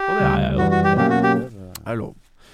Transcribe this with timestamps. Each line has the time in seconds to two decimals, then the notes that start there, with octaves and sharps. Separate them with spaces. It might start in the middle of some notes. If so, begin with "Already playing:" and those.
Already playing: G4
0.20 D2 C#3 G3
0.58 F#2 E3 G3 F#4
0.71 F#4
0.84 G4
0.97 B2 F#3 A#3 C#4 G4
1.10 F#4
1.23 G4